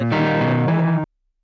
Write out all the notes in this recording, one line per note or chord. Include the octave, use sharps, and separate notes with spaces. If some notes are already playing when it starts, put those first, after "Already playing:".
Already playing: A#2
D#3 G3 D#4
B2
E3